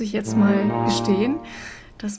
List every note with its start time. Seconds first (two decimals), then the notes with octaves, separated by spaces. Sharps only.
0.26 A2 G3 A#3 D#4
0.67 A#2